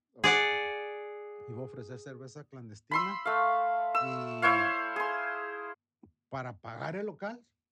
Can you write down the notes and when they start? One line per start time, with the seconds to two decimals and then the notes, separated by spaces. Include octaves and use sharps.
0.24 G#4 D5 F#5
2.91 B5 C6 E6
3.25 A3 F5
3.95 E6
4.42 E4 C5 C#5 F5
4.96 G#4 C6